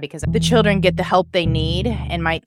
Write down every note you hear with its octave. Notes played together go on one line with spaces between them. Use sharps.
E1 E3
D2 B2 D3 G3